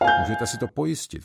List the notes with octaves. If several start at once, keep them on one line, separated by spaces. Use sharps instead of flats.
F5 G#5 G6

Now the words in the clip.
Můžete si to pojistit